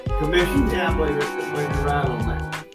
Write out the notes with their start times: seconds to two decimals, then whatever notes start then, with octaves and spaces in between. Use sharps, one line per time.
0.09 G#4 C5
0.32 G3 C#4 D#4 F4 F#4 B4 G5
1.46 G#2 D#3 D4
2.40 D#4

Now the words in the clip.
Commission. Yeah, I believe, I believe you're right on that.